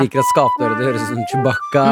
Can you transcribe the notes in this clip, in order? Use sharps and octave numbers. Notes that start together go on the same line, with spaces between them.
B5
D4
F5
G4
F#6
D6